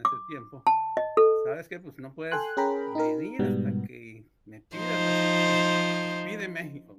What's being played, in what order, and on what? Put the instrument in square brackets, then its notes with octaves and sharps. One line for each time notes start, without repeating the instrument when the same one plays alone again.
[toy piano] D6
A5
D#5
A4
[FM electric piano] A4 G5 G#5 C6 F#6
C#4 G#4 A#4 G5 A#5 B5
D#4 A#4
G#2 B2 G3 B3
[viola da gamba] F3 D#4 C5